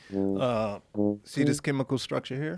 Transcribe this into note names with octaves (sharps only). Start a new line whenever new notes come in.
G2
G#2
D3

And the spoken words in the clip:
Uh, see this chemical structure here?